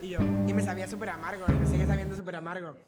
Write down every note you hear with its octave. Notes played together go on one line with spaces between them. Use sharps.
G#2 G3 D4
D2 C3 D#3 G#3